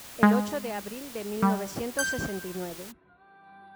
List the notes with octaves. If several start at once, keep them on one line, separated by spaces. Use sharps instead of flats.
G#3
G3
G6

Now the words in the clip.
el 8 de abril de 1969.